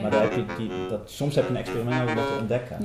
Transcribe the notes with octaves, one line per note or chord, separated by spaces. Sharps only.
C#3
G#2
F#2
F2
F#2
F#2
F#2
D#3
D#3
C#3